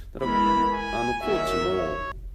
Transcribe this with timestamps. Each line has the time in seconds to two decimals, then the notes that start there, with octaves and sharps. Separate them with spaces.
0.22 E3 G#3 B3 E4 A#4 B5
0.72 G#5
1.23 D#3 A#3 C#4 F#4 A#4 E5
1.73 C#5